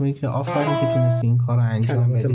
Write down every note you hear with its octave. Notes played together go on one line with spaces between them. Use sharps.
F3
C4
G#3
E4